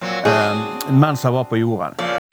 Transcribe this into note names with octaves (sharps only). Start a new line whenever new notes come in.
A#2 F#3 C4
C4 D4 F#4 G#4
A#2 C#3 F3 D5